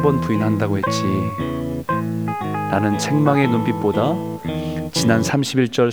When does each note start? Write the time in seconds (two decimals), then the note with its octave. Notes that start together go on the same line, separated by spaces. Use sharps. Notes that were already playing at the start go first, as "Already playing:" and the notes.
Already playing: E2 E3 C5
0.36 G#2 E3
0.84 C5
0.87 A2 E3 C#5
1.38 E2 C#3 E3
1.89 A2 E3 C5
2.28 G#4
2.41 G#2 D#3 F#4
2.54 G#4
2.92 A2 E3
3.26 F#4
3.35 G#4
3.43 G#2 E3 A4
3.94 A2 E3
4.45 E2 D#3
4.96 F#2 C#3 E3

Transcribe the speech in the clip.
번 부인한다고 했지. 라는 책망의 눈빛보다 지난 31절